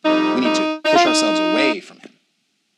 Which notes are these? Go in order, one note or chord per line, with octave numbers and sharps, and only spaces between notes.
F2 C3 G3 D#4
D#4
D#4
F4
D#4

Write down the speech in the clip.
We need to push ourselves away from him.